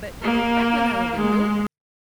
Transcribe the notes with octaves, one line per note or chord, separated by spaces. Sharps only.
A#3
G#3